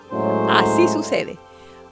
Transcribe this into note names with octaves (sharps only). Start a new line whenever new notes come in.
A2 F#3 G#3 A3 C#4 C5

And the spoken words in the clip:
Así sucede.